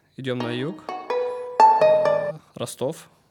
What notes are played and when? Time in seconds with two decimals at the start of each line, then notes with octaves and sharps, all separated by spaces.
0.40 D#4
0.89 F#4
1.10 B4
1.60 A5
1.81 D#5
2.05 D5